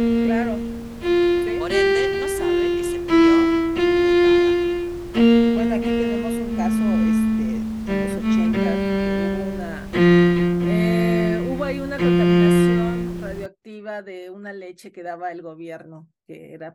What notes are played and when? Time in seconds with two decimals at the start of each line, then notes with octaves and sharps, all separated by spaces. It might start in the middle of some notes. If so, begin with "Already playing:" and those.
Already playing: A#3
1.03 F4
1.71 G4
2.39 F4
3.08 E4
3.76 F4
5.14 A#3
5.82 A#3
6.50 A3
7.87 G3
8.21 A3
8.55 G3
9.93 F3
10.61 F3
11.98 F3